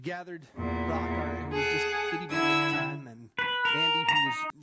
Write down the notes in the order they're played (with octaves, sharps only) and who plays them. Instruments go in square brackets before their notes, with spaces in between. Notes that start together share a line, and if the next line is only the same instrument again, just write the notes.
[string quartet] E2 A#2
G#4 A4 F#5
D3 E4 E6 G#6
[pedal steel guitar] B4
A#4
A#5
D#4